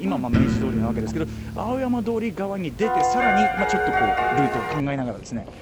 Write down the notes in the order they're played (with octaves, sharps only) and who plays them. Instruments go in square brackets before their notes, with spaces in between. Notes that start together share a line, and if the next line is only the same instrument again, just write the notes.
[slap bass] D2 A2 F#3
[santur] B3 F4
C5 D5 F5 F#5
G#4 A#4 F#5
F#4 D#5 F5
G#3 A#3 F4
F4 A#4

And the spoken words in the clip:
今まあ明治通りなわけですけど、青山通り側に出てさらにまあちょっとこうルートを考えながらですね。